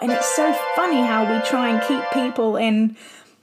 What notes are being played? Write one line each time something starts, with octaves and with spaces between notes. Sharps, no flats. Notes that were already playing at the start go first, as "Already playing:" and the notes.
B4 C5 D5 F5 A5 C6